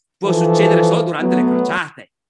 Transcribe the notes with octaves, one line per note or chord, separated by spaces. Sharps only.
E3 F3 D#4 A4
F#3 A3 B3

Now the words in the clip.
può succedere solo durante le crociate,